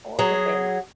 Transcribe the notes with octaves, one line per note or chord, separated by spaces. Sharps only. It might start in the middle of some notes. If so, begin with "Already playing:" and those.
F#3 G#4